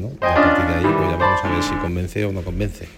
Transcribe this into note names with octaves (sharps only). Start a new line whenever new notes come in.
C5 D#5 G5 G#5
C#4 D4 F4 D5 D#5
D#3 E3 G3
C5 D5 A5 B5
G#2 D3